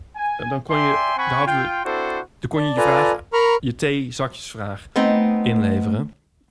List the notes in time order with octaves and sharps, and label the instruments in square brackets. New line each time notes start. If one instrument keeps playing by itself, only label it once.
[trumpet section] G#5
D5 E5 G5 G#5 C6
C4 F#5 G#5 B5 C#6
F4 G5
C4 D4 E4 F#4 A4 C5
[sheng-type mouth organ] D5 A5
F4 A4 B4 D5 G#5 A#5
A#4 A#5 B5 C#6 F6
[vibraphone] A3 [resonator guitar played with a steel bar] B3 C4 D#4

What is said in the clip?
En Dan kon je... Daar hadden we... Dan kon je je vraag... Je thee-zakjesvraag inleveren.